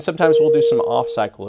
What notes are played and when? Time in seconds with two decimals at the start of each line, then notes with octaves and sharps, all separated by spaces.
0.22 A#4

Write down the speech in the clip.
sometimes we'll do some off cycle